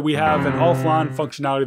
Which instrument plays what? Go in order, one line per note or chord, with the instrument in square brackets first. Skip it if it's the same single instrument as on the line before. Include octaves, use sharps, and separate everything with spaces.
[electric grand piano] G#2
F2
C#3
C3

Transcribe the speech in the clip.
we have an offline functionality